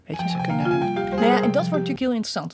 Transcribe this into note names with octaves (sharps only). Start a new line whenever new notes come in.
G#5
F3 G5
G#5
C3 G5
A#3 F5
G#5
F4
G#5
G3 G5
G4 F5
G3 C5
G#4
A#4
G3 C5
C3 G5
F3
G4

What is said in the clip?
Weet je, ze kunnen. Ehm, nou ja, en dat wordt natuurlijk heel interessant.